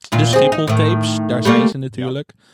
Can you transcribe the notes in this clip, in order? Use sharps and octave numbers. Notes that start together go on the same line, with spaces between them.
E2 A#2 F4
C4 G#4
D#4
A2 D#3
G3 A3 A#3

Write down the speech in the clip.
De Schiphol tapes, daar zijn ze natuurlijk.